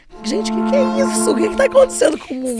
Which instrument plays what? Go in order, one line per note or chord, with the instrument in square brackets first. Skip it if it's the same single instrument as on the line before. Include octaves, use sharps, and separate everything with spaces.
[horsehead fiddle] A3 F4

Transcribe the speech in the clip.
gente, o que, que é isso? O que, que tá acontecendo com o mundo?